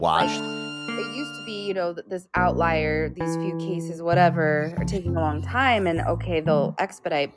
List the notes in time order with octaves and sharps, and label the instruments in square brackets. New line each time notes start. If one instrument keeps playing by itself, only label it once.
[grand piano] D3 [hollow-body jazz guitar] A3 [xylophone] A5 [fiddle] F6
[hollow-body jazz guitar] A#3
[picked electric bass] B1
E3
C#3 F3
B1 C#3 F3
F#2 C#3 C4
A1
D#3 F#3 A3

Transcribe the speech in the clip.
watched. it used to be, you know, this outlier, these few cases, whatever, are taking a long time, and okay, they'll expedite,